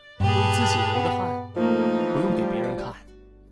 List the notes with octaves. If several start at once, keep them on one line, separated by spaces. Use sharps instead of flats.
G2 A#2 G4 G#4 B4 A5
B3
F3 A3 A#3 D#4
E3
G3 A3